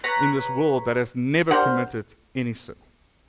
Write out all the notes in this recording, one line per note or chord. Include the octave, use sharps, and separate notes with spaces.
B4 C#5 A#5
D4 G4 A#4 C5 F#5 F6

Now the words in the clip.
in this world that has never committed any sin.